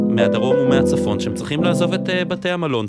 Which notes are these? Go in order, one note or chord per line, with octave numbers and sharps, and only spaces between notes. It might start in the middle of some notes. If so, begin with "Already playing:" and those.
Already playing: G#2 F3 G#3 B3
B4 D5
C5
B4
F2 D#3 G3 B3
C3 D#3 G3 B3 C5